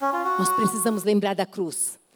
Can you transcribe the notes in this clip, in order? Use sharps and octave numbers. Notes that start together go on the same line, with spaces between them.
C#4
F4
F#4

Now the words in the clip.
Nós precisamos lembrar da cruz.